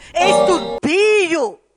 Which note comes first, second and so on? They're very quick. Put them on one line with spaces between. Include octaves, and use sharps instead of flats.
C#4 A#3 G3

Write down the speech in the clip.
Es tur biju.